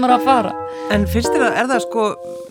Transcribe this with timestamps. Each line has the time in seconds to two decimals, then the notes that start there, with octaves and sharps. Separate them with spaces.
0.10 D#4 B4 G#5 B5 E6
0.90 E2 C5
1.24 D#4 F#4 A#4 D5 A#5 G6
1.74 F4 C5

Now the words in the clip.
maður að fara. En finnst þér að, er það sko,